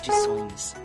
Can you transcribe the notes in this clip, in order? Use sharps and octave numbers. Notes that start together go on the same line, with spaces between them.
G#4